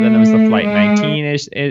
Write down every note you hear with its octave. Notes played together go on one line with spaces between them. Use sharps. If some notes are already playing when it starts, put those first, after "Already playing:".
Already playing: A3
G#3